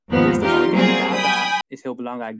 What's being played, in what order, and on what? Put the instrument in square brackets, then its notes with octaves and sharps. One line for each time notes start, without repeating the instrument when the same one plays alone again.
[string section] D#2 G#2 F3 B3
E2 D#4 F4 G4 C6
F#3 G3 A#3 C4 F4 G#4
G5 G#5 B5 D#6